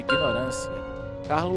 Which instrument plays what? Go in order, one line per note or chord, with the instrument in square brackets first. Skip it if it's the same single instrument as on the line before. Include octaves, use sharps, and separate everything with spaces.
[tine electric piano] C5 F6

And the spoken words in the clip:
ignorância. Carlos